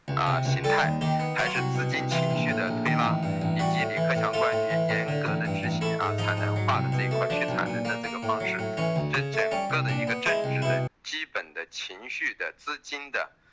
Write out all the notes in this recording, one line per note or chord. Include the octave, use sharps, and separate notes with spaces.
C#2
C3
C#2
G3 A4
D#2
D#3 G4
B3
F#3 F#4
F4
C2 F#4
B2
C2
E3 F4
A#1
A2
A#1
D#3
A1
G2
A1
G3 F#4
A2
E3
A2
A3 F4
A2
E3
A2
D3
A1
G2
A1
A3 E4
G#2
F3 D#4
G#2
F#3
C2
B2
A3
F3 D4
B1
A#2
A#3
A#3
A2
F#3
A2
E3 C#4
D2
C#3
A3
G3 C#4
C2
A#2 D4
B3
G#3 E4
C2
B2 E4